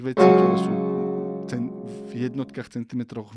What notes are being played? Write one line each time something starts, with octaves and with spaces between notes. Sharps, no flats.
C#2 F#3 F#4 F5 G#5